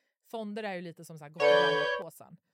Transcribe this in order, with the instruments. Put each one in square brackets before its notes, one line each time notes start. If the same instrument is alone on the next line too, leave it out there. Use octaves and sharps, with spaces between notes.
[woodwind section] D3 [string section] B4 D5 G6 [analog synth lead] C#5